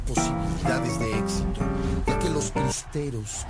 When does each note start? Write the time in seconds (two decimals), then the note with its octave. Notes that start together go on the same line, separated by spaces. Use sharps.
0.17 C#3 E3 A#3 E4 G5
0.65 C#3 E3 A#3 E4 F5
0.77 D5
0.89 C#5
1.01 C#5
1.12 F2 C#3 G3
1.60 F2 C#3 G3
2.08 A2 G3 D4 A4
2.55 A2 G3 D4 A#4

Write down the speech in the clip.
posibilidades de éxito, ya que los cristeros